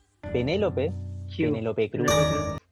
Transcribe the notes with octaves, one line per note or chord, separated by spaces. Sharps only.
D#1 F2 G#2 D4
F#2 B2
F#1 E2 G#2 D#3 G#3 C#4 D5 A#5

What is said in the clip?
Penélope, Hugh, Penélope Cruz. Penélope Cruz.